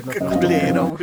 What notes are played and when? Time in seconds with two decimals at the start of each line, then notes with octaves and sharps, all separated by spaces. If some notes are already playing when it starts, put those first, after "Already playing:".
0.20 F#2 D#5
0.31 D#5
0.35 F3 C4 F5
0.52 F#2 F5
0.67 F3 C4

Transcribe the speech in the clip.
no te va a culero, tocar.